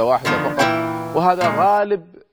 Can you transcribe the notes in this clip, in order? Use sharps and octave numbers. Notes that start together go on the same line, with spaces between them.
D3 D#3 F3 B3
A#2 E3 E4 B4 G5
A#2 G#3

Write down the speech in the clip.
واحدة فقط وهذا غالب